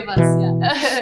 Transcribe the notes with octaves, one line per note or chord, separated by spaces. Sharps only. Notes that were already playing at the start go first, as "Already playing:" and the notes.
B2 E3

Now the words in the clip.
of us, ja.